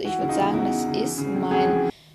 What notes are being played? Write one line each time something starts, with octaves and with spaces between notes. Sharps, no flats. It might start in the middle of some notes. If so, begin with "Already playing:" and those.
E3 E4 F#4
C#3 E4
D#4 F4
E2
E2 E4 F#4
E3
C#3
E3
C#3
F2
F2 F#4 G#4
E3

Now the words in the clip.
Ich würde sagen, das ist mein